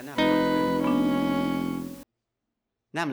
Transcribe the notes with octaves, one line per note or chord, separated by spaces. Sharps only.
F1 D#4 B4
B3 C#4 D4